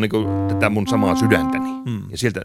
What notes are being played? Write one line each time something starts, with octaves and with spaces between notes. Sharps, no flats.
G2
C4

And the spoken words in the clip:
niinku tätä mun samaa sydäntäni. Mm. Ja sieltä,